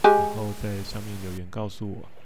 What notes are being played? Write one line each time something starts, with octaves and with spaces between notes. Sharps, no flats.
G#3 G4 G#5